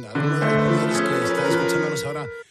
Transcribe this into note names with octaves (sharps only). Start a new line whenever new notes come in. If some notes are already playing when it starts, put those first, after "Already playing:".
Already playing: B4
D3
A3 C5
C5
B4
F3
A4
G#4
C#4 A4
B4
C#4
A#4
B4
A#4
F3 B4
A#4